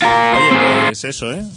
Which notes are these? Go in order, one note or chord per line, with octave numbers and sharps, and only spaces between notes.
F4 A#4
C5
C4 G#4